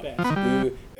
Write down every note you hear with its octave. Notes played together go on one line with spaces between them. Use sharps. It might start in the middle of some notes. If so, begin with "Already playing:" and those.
F3
B3
D#3
G3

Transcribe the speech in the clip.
Persze. Ő,